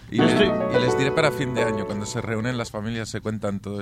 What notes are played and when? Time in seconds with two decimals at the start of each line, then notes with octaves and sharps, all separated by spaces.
0.19 B2 F#3 A3 D#4 F#4
0.35 E5
0.48 D#5
0.60 C#5
0.74 B4
0.87 F#4 A4
1.57 A4 C#5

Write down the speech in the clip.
Y, Yo le- estoy... y les diré para fin de año, cuando se reúnen las familias, se cuentan todo